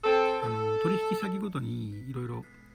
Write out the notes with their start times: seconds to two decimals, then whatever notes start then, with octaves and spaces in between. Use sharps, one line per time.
0.04 C4 A4
0.42 A4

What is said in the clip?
あの取引先ごとにいろいろ